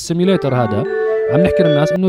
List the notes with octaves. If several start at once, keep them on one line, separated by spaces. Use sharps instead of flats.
A4
G4
A3 F#4
G4
F#4 G4 A4
E5
E5
D5
D5
F#4